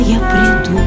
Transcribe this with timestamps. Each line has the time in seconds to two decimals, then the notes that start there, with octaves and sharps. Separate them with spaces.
0.20 F#4